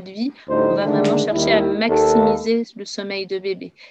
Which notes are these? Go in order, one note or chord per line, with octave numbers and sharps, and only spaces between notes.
D2 A2 G3 D#4 C5
D3 D#3 G#3 A3
D#2 D#3 G3 E4
D#2 A4